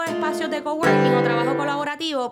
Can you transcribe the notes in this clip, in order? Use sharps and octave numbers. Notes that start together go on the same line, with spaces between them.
G#3 A3 F4
D3 E3 G3 C4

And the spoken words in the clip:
de espacios de coworking o trabajo colaborativo,